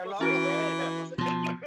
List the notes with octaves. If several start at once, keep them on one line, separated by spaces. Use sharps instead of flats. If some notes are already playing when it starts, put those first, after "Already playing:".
E3 C#4 F#4 A#5 D7
B2 F3 A5 C6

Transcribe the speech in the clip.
El loco soy yo, soy yo. pero entonces-